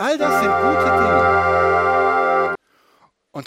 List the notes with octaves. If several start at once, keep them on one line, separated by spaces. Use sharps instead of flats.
F2 C4 G4 F5